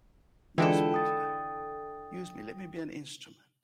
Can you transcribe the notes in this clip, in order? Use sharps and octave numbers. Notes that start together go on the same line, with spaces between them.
D3 E3 G#3 D4 E4 F4 A4 G5
G5 D#6 A6